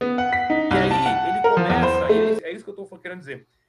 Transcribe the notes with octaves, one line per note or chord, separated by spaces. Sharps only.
B3
F#5
B6
D#4
C2
A5
F#5
A#4
F3
E2
C5
A3